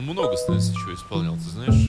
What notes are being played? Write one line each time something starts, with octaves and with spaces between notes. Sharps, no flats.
B4 D#5
G#2 F3
D6
E3
C#2 F#2 A2 C3 A3